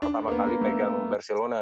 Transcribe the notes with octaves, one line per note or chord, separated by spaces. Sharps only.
D4
A#3
B3
A#3
A3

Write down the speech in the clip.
pertama kali pegang Barcelona